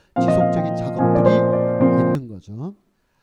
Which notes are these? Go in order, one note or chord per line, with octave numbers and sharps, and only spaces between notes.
A#2 F3 C4 F5
D#5
F5
G5
A#2 F3 C4 G#5
D5
C5
D5
A#2 F3 C4